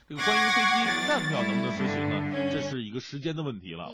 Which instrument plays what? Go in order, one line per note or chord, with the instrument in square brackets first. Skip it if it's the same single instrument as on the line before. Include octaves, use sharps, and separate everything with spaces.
[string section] F#5 C#6 D6 G#6 A#6 C7
E2 F#3 A6
G3 A3 E4
G2 D3
C#4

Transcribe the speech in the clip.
这个关于飞机站票能不能实行呢？这是一个时间的问题了。